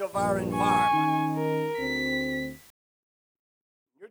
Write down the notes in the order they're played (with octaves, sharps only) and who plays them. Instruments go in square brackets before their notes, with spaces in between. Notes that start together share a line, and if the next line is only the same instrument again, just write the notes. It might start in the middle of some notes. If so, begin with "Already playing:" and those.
[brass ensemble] A#1 G2
[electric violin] G#5 C#6
[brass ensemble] D#3 C#4 D#4
[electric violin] A#4
[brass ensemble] D2 C4 [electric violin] B6